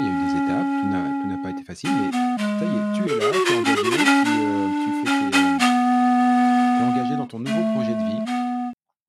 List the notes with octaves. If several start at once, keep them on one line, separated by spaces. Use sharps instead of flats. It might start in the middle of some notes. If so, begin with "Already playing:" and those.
Already playing: C#4
C#4
B3
G#3
A4
G#4
F#4
F4
C#4
G#4
F#4
F4
D4
C#4
D4
C#4
C#4
B3
A3
B3